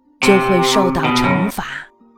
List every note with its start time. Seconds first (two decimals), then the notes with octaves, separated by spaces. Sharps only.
0.23 C3
1.04 B2
1.24 F#2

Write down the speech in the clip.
就会受到惩罚。